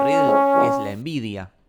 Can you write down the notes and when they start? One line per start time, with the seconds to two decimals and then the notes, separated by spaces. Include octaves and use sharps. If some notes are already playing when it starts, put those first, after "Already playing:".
Already playing: C#4
0.24 A2 F3 G#3 C4
0.54 E2 B2 G3 A#3